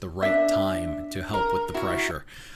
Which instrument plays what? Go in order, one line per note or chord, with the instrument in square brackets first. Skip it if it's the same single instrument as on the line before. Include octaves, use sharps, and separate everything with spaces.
[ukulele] D4 E5
[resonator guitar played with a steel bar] A#4
E4 F#4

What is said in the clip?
the right time to help with the pressure.